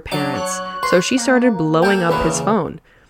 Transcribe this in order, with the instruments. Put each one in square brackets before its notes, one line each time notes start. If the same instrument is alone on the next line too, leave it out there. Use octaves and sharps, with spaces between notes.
[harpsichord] F#3 D6 [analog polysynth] D4
[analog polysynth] C#5 F#6
[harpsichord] B4 [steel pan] C6
[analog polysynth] A#3
[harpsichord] A#3 A4 [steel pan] G5
[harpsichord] E2 E3 A#3 [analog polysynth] C#3 [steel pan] B4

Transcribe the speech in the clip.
parents, so she started blowing up his phone.